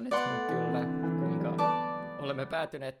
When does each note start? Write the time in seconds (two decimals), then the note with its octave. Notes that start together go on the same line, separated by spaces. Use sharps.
0.11 B3 D5 F#5 C6
0.30 A3
0.49 E3
0.67 C3
0.84 D3
1.03 E3
1.21 F#3
1.40 G3
1.58 B3 D5 A5 D6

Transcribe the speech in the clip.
nyt. Kyllä, kuinka olemme päätyneet